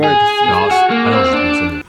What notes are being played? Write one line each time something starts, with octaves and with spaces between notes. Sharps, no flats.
G#4
F#4
A#3
C4
D4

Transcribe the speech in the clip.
Ouais. Alors, c'est- ah non, j'ai trouvé ça nul.